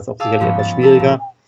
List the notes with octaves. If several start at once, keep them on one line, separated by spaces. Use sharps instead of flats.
G#4 F5 A5 D6 E6
G#2 F3 G3 G#3 B3 C#4
A6
D4 A4 A5 A#5
B1 A#2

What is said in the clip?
es auch sicherlich etwas schwieriger,